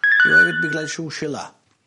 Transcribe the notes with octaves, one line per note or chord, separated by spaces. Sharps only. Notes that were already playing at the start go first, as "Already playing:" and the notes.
G#6
A6
F#6